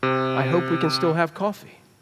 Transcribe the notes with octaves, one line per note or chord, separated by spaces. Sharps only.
C3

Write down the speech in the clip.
I hope we can still have coffee.